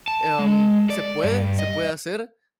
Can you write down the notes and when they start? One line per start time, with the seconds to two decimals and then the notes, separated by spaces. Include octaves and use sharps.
0.08 A5
0.39 G#3
0.90 D5
1.24 G2
1.59 D#5